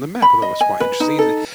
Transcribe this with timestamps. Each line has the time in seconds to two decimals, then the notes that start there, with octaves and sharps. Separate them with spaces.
0.22 B5
0.42 D#5
0.61 G#5
0.80 B4
1.00 D#4
1.19 A4